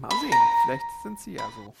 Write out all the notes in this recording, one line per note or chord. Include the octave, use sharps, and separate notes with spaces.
B5
A#5
B5